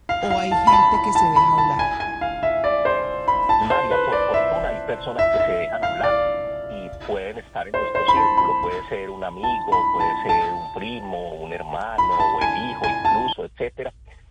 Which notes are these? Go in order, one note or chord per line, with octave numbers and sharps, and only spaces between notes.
F5
F5
A5
B5
A5
B5
A5
B5
A5
G#5
G#5
F5
E5
D5
C5
B5
A5
C5
B4
D5
E5
E5
E5
F5
D5
C5
C5
B5
A5
B5
A5
B5
A5
A5
B5
A5
G#5
G#5
A5